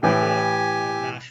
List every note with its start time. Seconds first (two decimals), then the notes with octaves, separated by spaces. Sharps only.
0.03 A2 E3 G4 G5 G#5